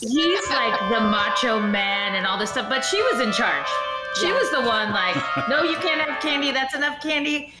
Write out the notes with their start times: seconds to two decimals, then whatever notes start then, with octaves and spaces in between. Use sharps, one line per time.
0.16 D5
0.28 C#5
0.42 C5 D5
1.57 B4 C#5
1.85 C5 D5
2.13 A4 B4
2.41 D5 E5
2.70 E5 F#5
2.98 D#5 F5
3.25 D5 E5
3.45 C#5 D#5
3.63 C5 D5
3.82 C5 D5
4.94 C#5 D#5
5.15 E5
5.22 D#5 F5
5.51 D5 E5
5.79 C#5 D#5
6.07 G4 A4
6.26 F#4 G#4
6.38 A4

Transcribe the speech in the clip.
He's like the macho man and all this stuff, but she was in charge. She Yeah. was the one like, no, you can't have candy. That's enough candy.